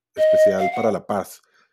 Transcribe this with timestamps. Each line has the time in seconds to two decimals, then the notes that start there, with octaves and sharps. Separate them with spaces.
0.18 D#5
0.59 F5
0.72 F#5